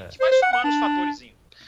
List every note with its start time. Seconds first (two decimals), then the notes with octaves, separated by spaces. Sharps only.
0.21 C5
0.31 C5
0.42 F#5
0.53 F#5
0.64 D4